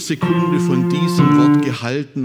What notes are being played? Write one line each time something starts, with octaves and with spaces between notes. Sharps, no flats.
F3
D3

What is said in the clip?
Sekunde von diesem Wort gehalten